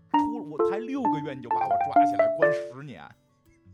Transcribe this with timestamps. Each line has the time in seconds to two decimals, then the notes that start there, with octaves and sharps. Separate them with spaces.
0.14 D4 A#5
0.59 F4 A4
1.05 D4 A5
1.51 F4 A4 A5
1.61 G5
1.71 F5
1.81 G5
1.96 D4 F5
2.19 E5
2.42 F4 A4 D5